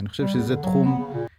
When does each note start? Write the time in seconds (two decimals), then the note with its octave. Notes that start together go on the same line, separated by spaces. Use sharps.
0.21 G3
0.36 E2
0.49 D3
0.63 F#3
0.85 B3
0.99 C#3
1.14 A#2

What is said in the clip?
אני חושב שזה תחום